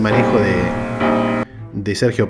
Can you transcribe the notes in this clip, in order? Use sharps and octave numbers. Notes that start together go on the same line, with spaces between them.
B1 A#2 G3 C4
A#1 A#2 G3 C4 D#4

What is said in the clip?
manejo de, Sergio